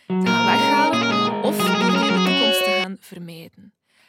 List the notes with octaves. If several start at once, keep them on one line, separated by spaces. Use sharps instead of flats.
F#3
A#2 A#4
G#3
C#4
C#4
A#2 G#4
A#4
G#3 G#4
A#4
G#3
F#3 G#4
A#4
F#3 G#4
A#4
G#4
C#4 A#4
G#4
F#3 A#4
G#4
C#4 F#4
C#5
C#5